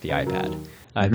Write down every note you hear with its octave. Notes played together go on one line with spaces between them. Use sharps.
C#3 B4
F#3 A#4
D#2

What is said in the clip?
the iPad. Uh, mm-hmm.